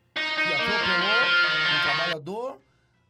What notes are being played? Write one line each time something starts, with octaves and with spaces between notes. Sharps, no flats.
D#4
D#4
A#3
F3
F3
F3
D#3
F3
D#3